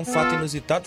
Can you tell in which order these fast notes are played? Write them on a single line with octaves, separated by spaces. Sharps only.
B3 A4 F4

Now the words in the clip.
um fato inusitado,